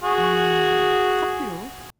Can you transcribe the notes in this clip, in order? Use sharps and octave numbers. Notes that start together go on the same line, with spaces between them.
F#4 G#4